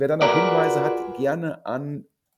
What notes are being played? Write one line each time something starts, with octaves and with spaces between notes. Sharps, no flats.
F4 F#4 G#4 A#4 B4 D5